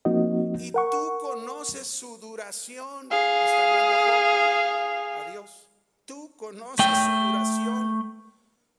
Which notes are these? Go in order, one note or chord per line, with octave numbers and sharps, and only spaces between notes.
F3 A#3 C4 D#4 F#4 D#5
A#4 F#5 C#6
G#4 F5
A3 G5